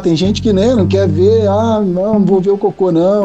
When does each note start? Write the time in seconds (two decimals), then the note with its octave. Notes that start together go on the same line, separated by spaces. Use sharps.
0.25 F#1
0.78 G2
2.13 G#3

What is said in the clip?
Tem gente que né, não quer ver, ah, não, não vou ver o cocô não.